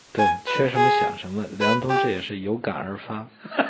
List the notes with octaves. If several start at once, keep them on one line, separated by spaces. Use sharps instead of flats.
G#5
B4
G#4
B4
G4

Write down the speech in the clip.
对，缺什么想什么。梁冬这也是有感而发。